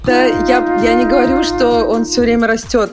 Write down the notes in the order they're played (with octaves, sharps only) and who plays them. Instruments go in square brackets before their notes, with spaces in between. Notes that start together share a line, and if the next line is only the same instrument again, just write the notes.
[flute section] D#4 F4